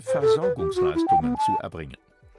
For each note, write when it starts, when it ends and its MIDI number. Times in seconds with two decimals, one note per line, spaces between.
0.07 0.19 72
0.21 0.35 69
0.42 0.52 71
0.58 0.73 67
0.75 0.90 66
0.95 1.06 64
1.08 1.19 79
1.21 1.34 59
1.37 1.56 81